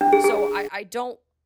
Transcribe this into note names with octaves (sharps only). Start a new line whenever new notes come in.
D4
G#4
G#4